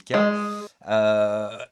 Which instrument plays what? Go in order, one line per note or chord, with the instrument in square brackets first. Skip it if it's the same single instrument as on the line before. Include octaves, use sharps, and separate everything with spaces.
[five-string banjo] G#3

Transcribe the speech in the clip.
cas. Euh,